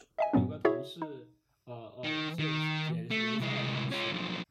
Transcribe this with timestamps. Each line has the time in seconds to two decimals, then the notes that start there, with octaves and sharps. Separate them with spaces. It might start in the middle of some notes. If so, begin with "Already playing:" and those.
0.18 D#5 E5 G#5
0.33 G2 A#2 F#3 B3 C#4
0.65 E4 F#4 G#4 C#5 E5
1.02 D#4
2.04 D#3
2.39 D#3
3.11 A3
3.41 C2 G#3
3.92 C#4 F4
4.12 B1 F3